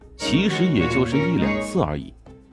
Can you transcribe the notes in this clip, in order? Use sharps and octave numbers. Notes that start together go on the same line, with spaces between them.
C#3 G#3 D#4 A#4 C#5
D#3 G#3 F#4 C#5
A#2 A#3 F#4 C#5
A#2 A#3 C#4 A#4
G#3 D#4 G#4 C#5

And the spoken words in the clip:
其实也就是一两次而已。